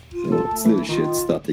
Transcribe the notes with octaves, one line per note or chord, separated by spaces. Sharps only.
F4
A4
A3
E3
D#3 F4